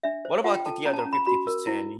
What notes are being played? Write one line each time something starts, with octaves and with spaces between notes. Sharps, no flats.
D4 E5
C5
F4 F#5
G5
A4 A5
C#4 A#5
A5
A#5
C#4
B5
F#4 B5
A#4
E4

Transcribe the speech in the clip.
what about the other 50%?